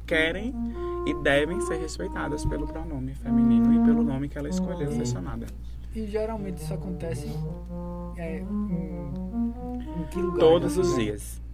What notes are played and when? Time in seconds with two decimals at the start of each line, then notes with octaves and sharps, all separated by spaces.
0.08 D4
0.30 B3
0.51 A#3
0.72 F4
1.34 D#4
1.50 F4
1.66 F#4
1.97 D#4
3.22 A#3
4.49 F#3
4.64 F3
4.80 D3
4.95 B2
6.36 D3
6.58 D#3
6.79 D3
6.99 B2
7.16 D3
7.27 D3
7.31 D#3
7.47 F3
7.63 F3
8.25 F#3
8.38 F#3
8.46 G#3
8.68 F#3
8.88 F3
9.09 F#3
9.30 A#3
9.50 B3
9.83 D#4
10.14 F4
10.29 F4
10.45 D#4
10.60 D4
10.77 F4